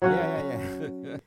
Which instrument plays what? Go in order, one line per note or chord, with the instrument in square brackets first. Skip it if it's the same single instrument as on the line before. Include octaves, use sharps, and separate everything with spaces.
[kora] F#3 C#4 F#4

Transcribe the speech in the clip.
Right? yeah, yeah, yeah.